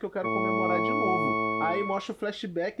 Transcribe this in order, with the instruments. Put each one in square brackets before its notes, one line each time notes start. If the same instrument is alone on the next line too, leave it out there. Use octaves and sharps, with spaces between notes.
[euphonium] A2 [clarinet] C#6